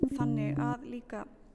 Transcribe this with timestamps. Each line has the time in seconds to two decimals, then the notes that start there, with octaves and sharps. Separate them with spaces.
0.03 C4
0.11 C#4
0.20 C#3 D4
0.57 D4